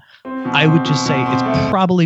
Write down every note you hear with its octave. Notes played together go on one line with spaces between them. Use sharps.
C4
B2
C4
B2
B2
C4
A3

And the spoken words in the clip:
I would just say it's probably